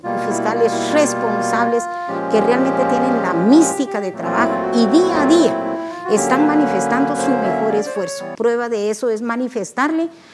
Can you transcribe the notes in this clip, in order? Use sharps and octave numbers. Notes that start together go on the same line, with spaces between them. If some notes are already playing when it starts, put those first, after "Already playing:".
B2 G3 A#3 F4
E4
F4
E4
F4
A#2 F3 G#3 C#4 G4
G4
F#4
G4
G4
A#2 F#3 A3 C4
F4
E4
F4
F#4
E4
F4
E4
E4
F4
F#4
D3 F#3 A#3 C#4 G4
C5
B4
C5
E5
D5
C5
C#5
E3 G3 B3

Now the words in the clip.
fiscales responsables que realmente tienen la mística de trabajo y día a día están manifestando su mejor esfuerzo. Prueba de eso es manifestarle